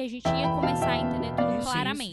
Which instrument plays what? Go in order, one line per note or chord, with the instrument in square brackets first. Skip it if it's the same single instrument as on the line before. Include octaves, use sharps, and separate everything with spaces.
[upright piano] E2 [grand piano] E5 G5
[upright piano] E2 [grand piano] G5 B5
[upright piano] B2 [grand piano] F5 A5
[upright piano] E2 [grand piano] E5 G5
[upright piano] B3
B2
[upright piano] B3 [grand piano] D5 F5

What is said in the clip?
a gente ia começar a entender tudo Isso, claramente.